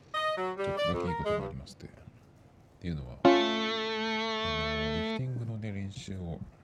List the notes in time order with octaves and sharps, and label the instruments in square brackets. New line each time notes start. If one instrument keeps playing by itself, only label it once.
[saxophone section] D#5
F#3
G3
D5
F2
A#4
G#3
G2
[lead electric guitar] A3 [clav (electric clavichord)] C#4 F4